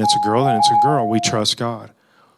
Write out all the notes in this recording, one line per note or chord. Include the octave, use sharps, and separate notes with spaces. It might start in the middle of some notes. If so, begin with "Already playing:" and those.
G#5
F5
G5
G#5
G#5
F5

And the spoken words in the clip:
it's a girl, then it's a girl. We trust God,